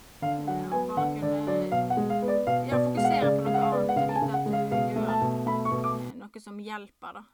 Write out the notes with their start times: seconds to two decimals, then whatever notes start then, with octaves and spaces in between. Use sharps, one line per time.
0.22 D3 F5
0.47 F#3 F#5
0.72 B3 G#5
0.97 D3 F#5
1.22 D3 D5
1.47 F#3 D5
1.72 B2 F5
1.90 F#5
1.97 G#3
2.10 F5
2.22 B3
2.28 D5
2.47 B2 F5
2.72 B2 D5
2.97 G#3 F5
3.04 F#5
3.12 F5
3.21 C#3 D5
3.46 G#3 F5
3.54 F#5
3.61 F5
3.72 B3 D5
3.89 F#5
3.96 C#3 F5
4.09 A5
4.16 G#5
4.22 C#3
4.34 F#5
4.46 G#3
4.53 F5
4.71 B2 F5
4.96 A3
5.08 A5
5.21 B2
5.46 A3 B5
5.65 C#6
5.71 B2
5.84 D6